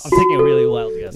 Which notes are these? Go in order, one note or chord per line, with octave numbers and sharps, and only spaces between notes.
F#4
A4